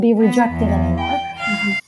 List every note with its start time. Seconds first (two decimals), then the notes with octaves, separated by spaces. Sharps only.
0.19 B3
0.51 E2
1.01 G5
1.39 F5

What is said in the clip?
be rejected anymore. Mm-hmm.